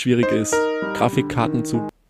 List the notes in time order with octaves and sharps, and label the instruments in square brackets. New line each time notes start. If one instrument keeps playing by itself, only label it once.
[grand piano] D#4 [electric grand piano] C5
[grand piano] D#4 [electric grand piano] A#4
[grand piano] G3
D3
D#3
G#3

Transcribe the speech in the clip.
schwierig ist, Grafikkarten zu